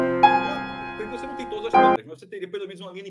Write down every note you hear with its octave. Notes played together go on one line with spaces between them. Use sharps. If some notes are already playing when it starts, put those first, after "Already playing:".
Already playing: C3 F3 C4
G#5
F3 G#3 C4 G5